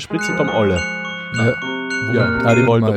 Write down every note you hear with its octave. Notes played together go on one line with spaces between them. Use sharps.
G#3
F#6 C#7 F7
F3
F3 C#6
F#6 C#7 F7
C#6
F#6 C#7 F7
C3 C#6
F#6 C#7 F7
A#2 F6
C3
C3 C7 D#7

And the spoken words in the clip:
spritzen dann alle. Na. Ja. Wo- ja, auch die das Waldameisen.